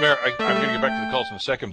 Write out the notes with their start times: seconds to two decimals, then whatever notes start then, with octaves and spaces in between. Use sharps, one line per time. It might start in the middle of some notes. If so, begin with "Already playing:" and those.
Already playing: D5
0.39 A3 E5
0.48 G3
0.56 A3
0.87 G5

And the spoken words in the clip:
Mayor, I, am going to get back to the calls in a second.